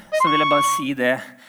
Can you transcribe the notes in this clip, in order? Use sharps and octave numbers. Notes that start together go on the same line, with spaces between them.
D#5
C6
C#6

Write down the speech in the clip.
så vil jeg bare si det